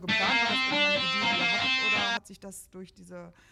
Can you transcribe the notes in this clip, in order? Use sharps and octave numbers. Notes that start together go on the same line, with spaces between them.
A3
C4
A#3
C4
D4
C4
A#3
C4
A#3
C4
A#3